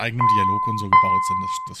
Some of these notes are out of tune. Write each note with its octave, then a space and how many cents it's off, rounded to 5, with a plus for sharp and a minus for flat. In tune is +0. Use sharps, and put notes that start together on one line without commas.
C6 -45
C6 -30